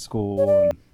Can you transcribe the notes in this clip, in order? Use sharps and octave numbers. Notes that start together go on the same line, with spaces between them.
C#5
D5